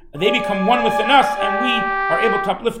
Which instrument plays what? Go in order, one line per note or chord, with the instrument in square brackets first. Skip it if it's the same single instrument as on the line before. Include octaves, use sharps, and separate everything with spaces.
[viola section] D5 G#5
[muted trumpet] G4